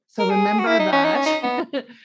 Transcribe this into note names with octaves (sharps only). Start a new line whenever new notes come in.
A#4
G#4
F#4
E4
D#4
C#4
D#4
C#4
D#4
B3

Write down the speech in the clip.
So remember that